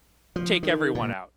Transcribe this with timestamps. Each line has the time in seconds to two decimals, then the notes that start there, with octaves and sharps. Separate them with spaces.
0.36 F3
0.63 D#3
0.95 A#2